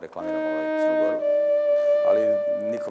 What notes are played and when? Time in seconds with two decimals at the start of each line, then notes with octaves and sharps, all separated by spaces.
0.21 D#4
1.22 D5